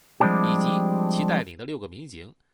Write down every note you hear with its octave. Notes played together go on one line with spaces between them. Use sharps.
F3 G3 G#3 C4 D4 G4